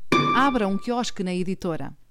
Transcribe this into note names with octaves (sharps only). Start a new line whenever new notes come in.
D6